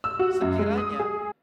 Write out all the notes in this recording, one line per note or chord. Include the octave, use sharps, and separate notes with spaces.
E6
F#4
F#2
G#3
D#6
G#4